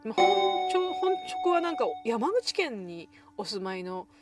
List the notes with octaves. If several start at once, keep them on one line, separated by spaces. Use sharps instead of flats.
F#4 D5 F#5 G5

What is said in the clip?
本本職はなんか山口県にお住まいの